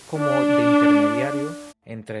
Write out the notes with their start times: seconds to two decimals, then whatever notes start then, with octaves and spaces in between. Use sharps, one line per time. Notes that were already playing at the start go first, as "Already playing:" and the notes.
0.17 D4